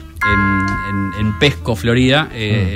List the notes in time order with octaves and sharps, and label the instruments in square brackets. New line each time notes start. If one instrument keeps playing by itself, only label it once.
[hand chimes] C6 F6 G#6 C7